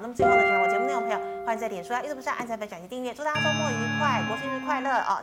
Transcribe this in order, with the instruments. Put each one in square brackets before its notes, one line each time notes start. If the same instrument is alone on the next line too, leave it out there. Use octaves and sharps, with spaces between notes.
[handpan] G4 F5
[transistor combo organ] A2 D3 [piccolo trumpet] G#5 [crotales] G#6 D7 F7
[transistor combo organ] C4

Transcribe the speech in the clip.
那么最后呢，喜欢我节目内容的朋友，欢迎在脸书啊、YouTube 上按赞、分享及订阅。祝大家周末愉快，国庆日快乐哦！